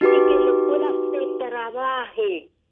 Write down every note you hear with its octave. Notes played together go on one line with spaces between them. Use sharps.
D#4 F#4 G4 B4 D6